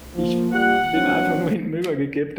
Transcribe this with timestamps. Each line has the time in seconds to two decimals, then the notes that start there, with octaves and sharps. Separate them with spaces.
0.14 F3 A#3
0.53 G3 F4 G4 F#5
0.93 F#3 A#3 C4 D4